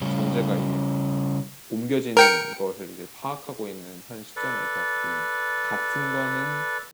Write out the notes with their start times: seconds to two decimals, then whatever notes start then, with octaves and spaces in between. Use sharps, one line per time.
0.01 C#3 G3 C#4
2.17 A#4 G5 C#7
4.36 A4 B4 D5